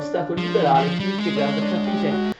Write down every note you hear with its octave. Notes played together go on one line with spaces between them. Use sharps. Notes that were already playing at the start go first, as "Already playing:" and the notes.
Already playing: C#4 D4
F3
E3
E3
F3
G3
G#3
C#4
D4
G4
F#4